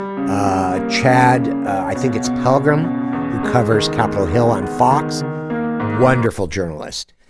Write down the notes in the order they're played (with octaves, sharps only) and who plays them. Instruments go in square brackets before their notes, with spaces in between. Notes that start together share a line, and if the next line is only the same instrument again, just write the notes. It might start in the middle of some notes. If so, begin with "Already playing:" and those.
Already playing: [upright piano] G3
C#3
G3
A#3
C#3
C#3
C#4
B2
B2
B2
B2
E2
G#3
D#3
G#3
B3
B3
D#3
D#3
A#3
G#2